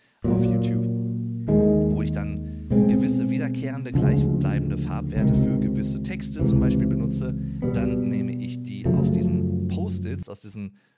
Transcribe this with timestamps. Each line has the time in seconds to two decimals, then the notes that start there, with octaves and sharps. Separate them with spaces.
0.24 A#2 F#3 A#3
1.47 D#2 D#3 G#3
2.70 B2 G#3 C4
3.94 D2 C#3 F3 G#3
5.17 C#2 C3 D#3
6.39 C#2 C3 E3
7.62 B2 G3 B3
8.85 F#2 C#3 F3 A3